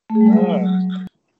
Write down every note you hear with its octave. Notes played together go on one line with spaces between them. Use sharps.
A3
G#4
G3
G#3
F#3